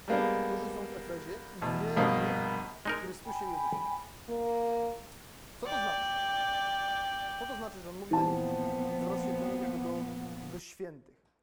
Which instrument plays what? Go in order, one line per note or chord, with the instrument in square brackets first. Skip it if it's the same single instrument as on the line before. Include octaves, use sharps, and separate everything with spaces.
[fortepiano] G3 G#3 A#3 B3 D4
E2 B2
A#1 G2 B2 A#3 D#6
[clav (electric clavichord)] G#3 D#4 A#4
[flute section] G5 G#5 B5
[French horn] A#3
[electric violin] D5 G5
[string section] A#2 F3 B3 [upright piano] E3 A5 [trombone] C4